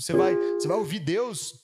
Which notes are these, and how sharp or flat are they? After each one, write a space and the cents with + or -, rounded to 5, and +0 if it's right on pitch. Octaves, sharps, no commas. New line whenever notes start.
F4 +0 G#4 -35